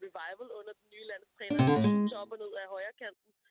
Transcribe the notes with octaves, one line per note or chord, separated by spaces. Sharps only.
D4
C3
D3
A2
G#3